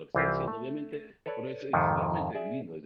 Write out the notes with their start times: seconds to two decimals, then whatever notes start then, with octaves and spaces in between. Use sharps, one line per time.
0.15 C2 E3 C4 F4 G4
0.48 A3
1.26 A4 B4 C#5 D5
1.73 F2 G#2 C3 D#3
2.35 G#4 D5 E5